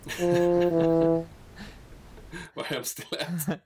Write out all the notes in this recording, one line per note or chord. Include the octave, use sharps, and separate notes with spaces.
F3
E3